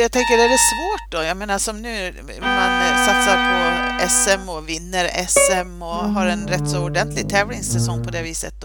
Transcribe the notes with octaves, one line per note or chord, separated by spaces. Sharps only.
A5 A#5
B3 G5
C#5
G#3
D3
G#1
A#2